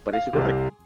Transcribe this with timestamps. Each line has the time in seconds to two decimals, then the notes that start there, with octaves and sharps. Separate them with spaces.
0.13 F5
0.33 C2 C3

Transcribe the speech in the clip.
parece correcto.